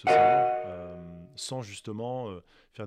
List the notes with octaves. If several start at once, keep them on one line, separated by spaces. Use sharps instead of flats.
F#4 A#4 D#5 F5 F#5